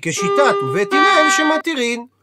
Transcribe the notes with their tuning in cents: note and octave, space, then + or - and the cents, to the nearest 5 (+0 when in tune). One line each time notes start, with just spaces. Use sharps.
G4 +35
G4 -20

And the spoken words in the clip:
כשיטת ובית הלל שמתירין.